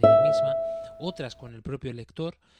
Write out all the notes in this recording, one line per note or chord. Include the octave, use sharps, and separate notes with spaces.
E5